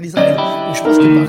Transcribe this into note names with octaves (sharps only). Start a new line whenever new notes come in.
D3 F#3 C#4 D5 D#5
D4 E4 G4
D#4 A#4
D3 E3